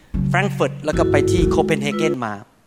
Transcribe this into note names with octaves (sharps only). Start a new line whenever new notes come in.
C#3 F#3
G1 G#2 E4 F#4 A4
D#3 G#3
F4 B4 E6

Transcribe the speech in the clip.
แฟรงก์เฟิร์ตแล้วก็ไปที่โคเปนเฮเกนมา